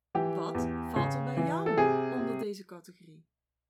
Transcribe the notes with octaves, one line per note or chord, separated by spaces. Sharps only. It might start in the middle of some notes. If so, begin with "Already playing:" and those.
E3 G4
E2
C#3
E3
A4
C3 G#4
C3